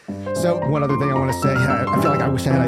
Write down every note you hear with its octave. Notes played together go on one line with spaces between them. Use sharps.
G2
C5
E3 G3
D5
D2 A#5
D6
D3 F3 C6
D6
F2 A#5
A#5
C3 G3 E6
F6
G2 E6
C6
E3 G3
E6
F2
C3 E3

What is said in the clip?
So, one other thing I want to say, I feel like I wish I had